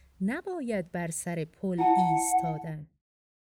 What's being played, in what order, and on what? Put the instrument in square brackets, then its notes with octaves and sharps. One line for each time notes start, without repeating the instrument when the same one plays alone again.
[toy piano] E4 A5 [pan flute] F#5